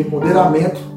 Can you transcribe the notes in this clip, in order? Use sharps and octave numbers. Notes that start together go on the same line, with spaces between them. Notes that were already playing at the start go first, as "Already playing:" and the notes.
F2 D3 G#3 A#4